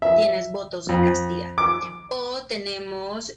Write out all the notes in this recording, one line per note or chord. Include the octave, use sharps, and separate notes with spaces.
E5
F2
D6